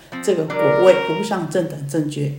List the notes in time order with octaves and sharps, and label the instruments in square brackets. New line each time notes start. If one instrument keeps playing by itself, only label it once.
[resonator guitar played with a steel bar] F3 C4
[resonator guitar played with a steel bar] F#3 D4 D5 [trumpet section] A#4
[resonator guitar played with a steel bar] C#4